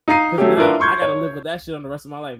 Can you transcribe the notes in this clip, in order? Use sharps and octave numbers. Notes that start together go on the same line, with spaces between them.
D#4 F5 A#5 C7 D#7
F#3 A3 C#4 G4
D4 E4 F4 A#4 B4
C6 C#6 G6 G#6
C#5